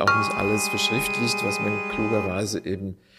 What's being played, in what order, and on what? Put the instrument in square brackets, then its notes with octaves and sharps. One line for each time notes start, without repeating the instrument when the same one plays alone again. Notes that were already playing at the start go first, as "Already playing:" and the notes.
[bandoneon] G3 G#3 G#4 [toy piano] C#6 [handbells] F6 [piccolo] D#7